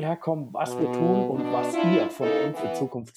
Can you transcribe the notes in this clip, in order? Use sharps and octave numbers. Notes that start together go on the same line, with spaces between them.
B2
B2 D4
D4 E4 F4
C#3 A#3 D#4 E4 A4
E3 B3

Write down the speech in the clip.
herkommen, was wir tun und was ihr von uns in Zukunft